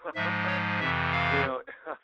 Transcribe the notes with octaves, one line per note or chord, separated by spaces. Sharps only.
G#2 F3 G#3 E5
C#5
F2 C3 E3 E5
F5